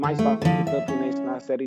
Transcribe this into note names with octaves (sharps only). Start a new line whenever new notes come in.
D3
A3
D3 F3
E5
C#4